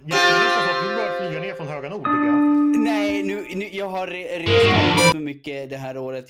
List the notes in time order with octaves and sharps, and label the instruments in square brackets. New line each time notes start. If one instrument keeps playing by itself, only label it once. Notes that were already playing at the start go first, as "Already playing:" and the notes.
[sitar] C4 F4 G4
[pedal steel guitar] D4 D5 D#6
[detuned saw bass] G2 [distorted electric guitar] G#3 A#3 [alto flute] A#4
[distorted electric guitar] E2 C4 [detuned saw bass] G#2 [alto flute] F#4
[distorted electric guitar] D2 [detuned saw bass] F3 [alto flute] D4
[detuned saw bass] E3 [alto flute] C5 [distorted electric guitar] D5 [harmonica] B5